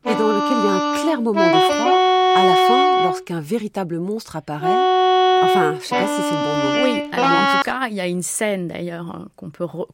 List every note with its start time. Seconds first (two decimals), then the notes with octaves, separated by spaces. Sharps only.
0.06 B3 D4
1.36 E4
1.53 F#4
1.69 D4
1.85 F#4
4.62 F#4
5.92 B3 D4
7.17 B3
7.23 C#4